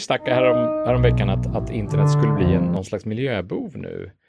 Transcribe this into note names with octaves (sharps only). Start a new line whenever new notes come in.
D#4
B1
A1
D3
F2